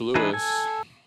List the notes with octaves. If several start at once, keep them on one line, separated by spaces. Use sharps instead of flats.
E3 D4 D#4 G#4 B4
A4 G#5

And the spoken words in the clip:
Lewis,